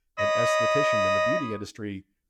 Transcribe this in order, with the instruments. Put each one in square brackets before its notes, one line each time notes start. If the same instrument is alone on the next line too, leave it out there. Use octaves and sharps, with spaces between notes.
[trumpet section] C#5 B5 D#6 [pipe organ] D#5 A#6